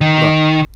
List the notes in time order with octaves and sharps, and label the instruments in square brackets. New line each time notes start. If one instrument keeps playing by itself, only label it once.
[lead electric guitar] D#3